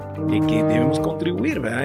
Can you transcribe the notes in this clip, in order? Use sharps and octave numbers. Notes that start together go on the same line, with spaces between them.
D#3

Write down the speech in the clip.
de que debemos contribuir, ¿verdad?